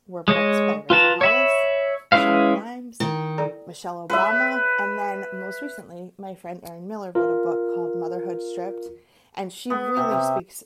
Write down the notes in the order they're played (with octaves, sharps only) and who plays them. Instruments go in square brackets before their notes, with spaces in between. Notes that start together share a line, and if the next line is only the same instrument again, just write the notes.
[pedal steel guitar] G#3 C#5 D#5
F4 B4 A5 A#5
C#5 E5 B5
G#3 C#4 E4 B4 F5
[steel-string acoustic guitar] D#3
[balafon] A4 D5 A#5
[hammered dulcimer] B4 E5
[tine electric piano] F4 A#4
[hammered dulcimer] B3
C3
C3